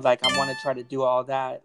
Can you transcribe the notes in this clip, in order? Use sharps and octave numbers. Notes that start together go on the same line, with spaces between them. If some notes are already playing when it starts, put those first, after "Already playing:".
C6
D5
A5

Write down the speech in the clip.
Like I want to try to do all that.